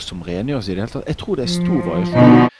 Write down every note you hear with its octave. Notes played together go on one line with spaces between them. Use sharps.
F3
B2 D3 F3 D#4